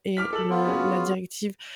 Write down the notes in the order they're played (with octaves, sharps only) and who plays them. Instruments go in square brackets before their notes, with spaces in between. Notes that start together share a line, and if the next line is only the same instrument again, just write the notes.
[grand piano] D6 F6 B6
A4 E6 F#7
[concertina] B3 F4
[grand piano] C#4 F#4 G#4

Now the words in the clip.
et le, la directive